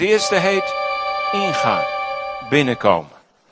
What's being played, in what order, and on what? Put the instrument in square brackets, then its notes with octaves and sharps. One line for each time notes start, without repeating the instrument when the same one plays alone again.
[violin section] C#5 D5 G5 D7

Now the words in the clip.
eerste heet ingaan. Binnenkomen.